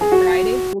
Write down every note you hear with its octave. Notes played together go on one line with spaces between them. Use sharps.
G#4
F#4